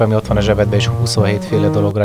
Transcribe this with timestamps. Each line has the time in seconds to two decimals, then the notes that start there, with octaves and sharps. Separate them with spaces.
0.23 C2
0.64 A#2
1.17 F#3
1.48 D#3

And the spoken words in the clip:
ami ott van a zsebedben, és 27 féle dologra